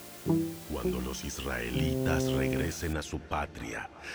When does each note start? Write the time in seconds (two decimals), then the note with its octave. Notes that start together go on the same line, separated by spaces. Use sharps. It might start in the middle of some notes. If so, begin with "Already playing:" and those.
0.26 E2 G2 E3
0.84 F#3
1.74 D#2 C3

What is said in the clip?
Cuando los israelitas regresen a su patria,